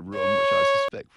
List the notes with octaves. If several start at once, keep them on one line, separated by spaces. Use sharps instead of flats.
C#5